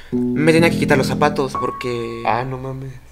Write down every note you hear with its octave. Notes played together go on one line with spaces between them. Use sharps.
B2
E1
C#6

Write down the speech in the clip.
Me tenía que quitar los zapatos porque... Ah, no mames.